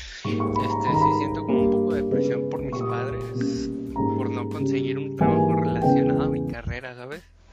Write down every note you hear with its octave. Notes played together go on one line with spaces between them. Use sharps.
G#2 G3 A#3 C#6
C#6
B5
A#5
G#2 D#3 G3 B5
A#5
B5
G2 G3 A#3
C#3 G#3 B3
A#2 G3 A#3 C#6
D#6
C#6
B2 G3 A#3 C#4
G#2 G3 A#3 C#4 A#5
C#3 G3 C#4
G#2 E3 G3 A#3 G#5
E2 C#3 G#3 B3 G5